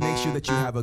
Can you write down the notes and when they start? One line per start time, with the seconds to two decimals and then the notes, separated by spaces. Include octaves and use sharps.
0.01 B2
0.47 C3